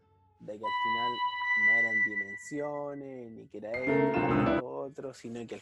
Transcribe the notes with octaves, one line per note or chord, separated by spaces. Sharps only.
B5
B6
C7
C#3 A3 A#4
C2 F#3 C4 D4 F4 E7
C#2 D3 F#3 C4 D#6 E6
E4 B4 D5